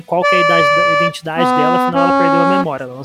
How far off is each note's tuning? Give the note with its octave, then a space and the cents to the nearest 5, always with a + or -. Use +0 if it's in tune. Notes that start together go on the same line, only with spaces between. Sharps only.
D5 -20
B3 +35
C#4 -10